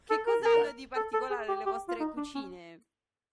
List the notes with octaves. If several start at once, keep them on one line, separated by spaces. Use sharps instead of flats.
A4
A#4
A#4
A4
A4
G#4
G4
G4
F4
D#4
D4
C#4